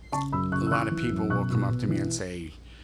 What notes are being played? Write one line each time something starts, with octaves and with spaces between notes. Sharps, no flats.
C#3 A5 C#6
F#2 B5 E6
C#3 C#6 F#6
E6
E3 C#6 F#6
E3
F#2
B2 C#6 F#6
B2
B2
E3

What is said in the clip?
a lot of people will come up to me and say,